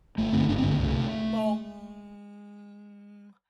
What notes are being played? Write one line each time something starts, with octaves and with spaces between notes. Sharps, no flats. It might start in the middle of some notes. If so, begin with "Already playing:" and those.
G1 A3
G2 D3 C4
G1 D4
C4
G2 D3 A3
C2
C3